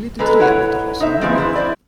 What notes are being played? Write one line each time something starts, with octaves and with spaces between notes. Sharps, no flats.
B2 G#3 A4 B4 A#5
E4 B4 C#5 F#5
D#4 C5 E5
D#3 F3 C4 E4 G#4 B4
E4 B4 C5
E4 C5 D5